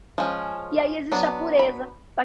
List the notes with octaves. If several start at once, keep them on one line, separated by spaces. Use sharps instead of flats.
F3 G#3 C#4
F#3 B3 D4
B5